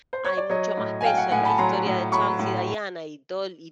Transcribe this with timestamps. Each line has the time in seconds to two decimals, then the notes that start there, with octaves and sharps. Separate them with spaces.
0.13 C5
0.24 C#5
0.37 D5
0.50 F#3 C#5 D#5
0.77 A2
1.01 G#5
1.04 F#3 F5 G5
1.17 F#5 G#5
1.31 A2 F#5 G#5
1.45 A5 B5
1.58 F#3 A#5 C6
1.86 A2
2.12 F#3 B5 C#6
2.39 A2